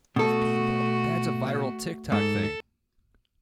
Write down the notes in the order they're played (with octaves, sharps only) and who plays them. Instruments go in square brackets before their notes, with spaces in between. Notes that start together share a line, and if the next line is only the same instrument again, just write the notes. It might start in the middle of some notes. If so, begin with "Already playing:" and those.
[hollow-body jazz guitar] B2 A4 [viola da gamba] A3 F#4
[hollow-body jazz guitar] G#2 [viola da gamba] A4